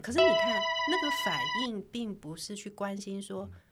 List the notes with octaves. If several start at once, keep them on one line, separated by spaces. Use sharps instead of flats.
E5 B5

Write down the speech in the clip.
可是你看那个反应，并不是去关心说